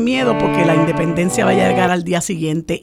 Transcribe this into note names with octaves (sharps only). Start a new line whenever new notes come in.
D3 A3 D4
B2 B3 G4